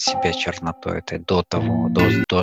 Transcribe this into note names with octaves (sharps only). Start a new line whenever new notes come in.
C4
A2 F3 A#3
A2 F#3 C#4 G4 D#7 E7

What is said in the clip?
себя чернотой этой до того, до, до